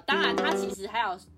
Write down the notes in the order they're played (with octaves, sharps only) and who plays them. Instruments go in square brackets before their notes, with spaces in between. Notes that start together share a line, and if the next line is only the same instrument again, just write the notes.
[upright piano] G3
[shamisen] E3
[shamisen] F#3 [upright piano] B3 F#4 B4
[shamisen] G3